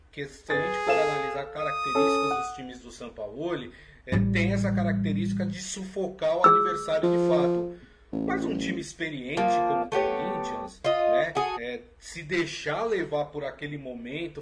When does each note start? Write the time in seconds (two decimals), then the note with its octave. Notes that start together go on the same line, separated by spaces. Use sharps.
0.50 G#4 B4 A6
0.87 A4 F5 E7
1.59 D#6
1.95 C#4 A4
2.31 F#5
4.12 A1 G3
6.44 G#4 E6
7.04 F3
8.13 A1
9.37 F3 A#3
9.92 A3 B3 G4 C#5
10.84 F4 D#5
11.35 F#4 G#4 A4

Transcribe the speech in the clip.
que se a gente for analisar características dos times do São Paulo, é, tem essa característica de sufocar o adversário de fato. Mas um time experiente como o Corinthians, né, é, se deixar levar por aquele momento,